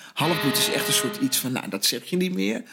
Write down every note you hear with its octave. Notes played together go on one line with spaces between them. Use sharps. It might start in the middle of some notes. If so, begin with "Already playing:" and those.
G#3 A4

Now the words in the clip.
Halfbloed is echt een soort iets van, nou, dat zeg je niet meer.